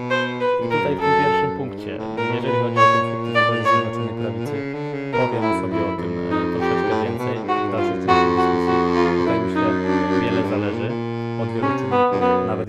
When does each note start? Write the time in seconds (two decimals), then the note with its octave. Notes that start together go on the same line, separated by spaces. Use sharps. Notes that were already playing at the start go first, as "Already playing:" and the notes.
Already playing: B2
0.10 C5
0.40 B4
0.60 A#2
0.70 A#4
0.80 F#2
1.00 F#2 A4
1.59 G2
1.78 G#2
1.98 A2
2.17 A#2 A#4
2.30 B2
2.41 A#2
2.46 B4
2.77 C#5
3.35 D5
3.65 C#5
4.46 D3
4.53 C#3
4.74 D3
4.93 C#3
5.13 B2 A#4
5.32 A2
5.42 E4
5.52 F#2
5.72 F2 E4
5.84 F#2
5.97 F2
6.31 D#4
6.60 G4
6.84 G#2
6.90 A2
7.04 A#2
7.19 B2
7.34 A2
7.43 G2
7.48 G#2 F#4
7.68 G2
7.78 F4
7.88 F#2
8.07 F2 F#4
8.37 F#4
8.67 F#4
8.96 F4
9.25 F#2 E4
9.55 D#4
9.85 D4
10.44 G2
10.59 G#2
10.74 A#2
10.88 A#2
11.62 C3 C#4
11.91 B3
12.11 G2
12.21 F#2 B3